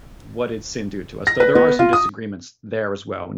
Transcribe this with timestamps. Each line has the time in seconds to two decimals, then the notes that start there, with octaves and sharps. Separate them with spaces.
1.27 A#6
1.40 B4
1.55 B3
1.79 F4
1.93 D#6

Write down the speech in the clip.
what did sin do to us, though there are some disagreements there as well when